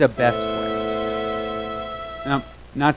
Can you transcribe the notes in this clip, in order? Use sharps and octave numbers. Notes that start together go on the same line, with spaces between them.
A2 B3 C5 E5